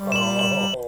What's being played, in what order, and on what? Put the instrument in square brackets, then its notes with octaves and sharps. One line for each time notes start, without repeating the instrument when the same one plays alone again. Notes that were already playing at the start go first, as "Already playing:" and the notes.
Already playing: [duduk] G3
[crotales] E7
F#7
F#7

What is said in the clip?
oh,